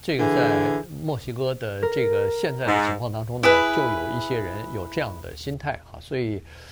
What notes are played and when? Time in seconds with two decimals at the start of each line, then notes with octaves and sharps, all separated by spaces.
0.20 D3 E3 G#4
1.83 A#4
2.66 G#2
3.43 E4 G#4 B4